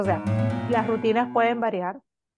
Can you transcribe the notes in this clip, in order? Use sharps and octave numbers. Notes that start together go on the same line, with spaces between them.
G#2
A2
B2
A#2
B2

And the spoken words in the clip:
O sea, las rutinas pueden variar,